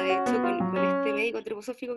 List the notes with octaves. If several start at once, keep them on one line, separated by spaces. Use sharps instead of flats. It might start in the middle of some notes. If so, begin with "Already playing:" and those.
Already playing: C#4
F#4
B3
F4
F#3
C#4